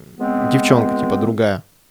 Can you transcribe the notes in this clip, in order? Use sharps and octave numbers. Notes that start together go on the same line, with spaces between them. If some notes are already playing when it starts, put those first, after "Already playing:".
C#2 G#3 B3 C4